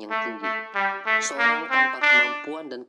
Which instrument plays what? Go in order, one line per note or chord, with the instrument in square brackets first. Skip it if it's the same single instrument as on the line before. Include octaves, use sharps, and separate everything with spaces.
[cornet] A3
A3
G3
A3
A#3
C4
D4